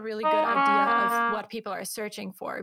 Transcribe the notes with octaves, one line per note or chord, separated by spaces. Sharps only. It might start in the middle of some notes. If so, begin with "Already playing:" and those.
D#4
A#3
C#4
A#3
A#3